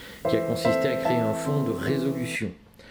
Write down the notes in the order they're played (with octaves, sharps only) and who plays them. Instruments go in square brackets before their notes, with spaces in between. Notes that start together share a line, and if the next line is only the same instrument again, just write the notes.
[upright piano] E3 [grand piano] C5 E5
[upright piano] C4 A4 [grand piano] C5 E5
[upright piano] E3 [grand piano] E5 A5
[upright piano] C4 A4
E3